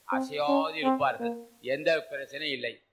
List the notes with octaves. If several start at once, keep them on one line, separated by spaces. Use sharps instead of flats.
C4
C#4
C4
A#3